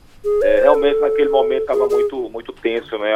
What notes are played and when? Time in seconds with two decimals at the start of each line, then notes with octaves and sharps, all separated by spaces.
0.25 G#4
0.42 C#5
0.57 C5
0.74 A4
1.73 G#4
1.90 G#4